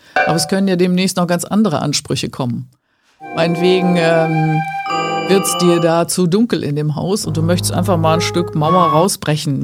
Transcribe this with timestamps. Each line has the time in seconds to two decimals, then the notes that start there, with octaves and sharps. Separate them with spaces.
0.16 C5 D5 F#5
3.21 B2 D#3 F4 G5
4.86 G#1 G#2 E3 D6 D#6
5.48 F3 F#7
7.22 G#1
8.06 G#4
8.65 D#3 C#6